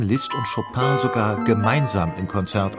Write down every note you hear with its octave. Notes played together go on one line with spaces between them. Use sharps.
E6
B5 C6 A6
G4 B4 F#5 C6 D#6 F#6
A#3 E6
D#5 A5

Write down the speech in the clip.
Liszt und Chopin sogar gemeinsam im Konzert